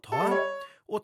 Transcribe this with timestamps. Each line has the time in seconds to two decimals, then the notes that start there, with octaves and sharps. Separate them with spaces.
0.12 A4
0.21 G3
0.31 C#5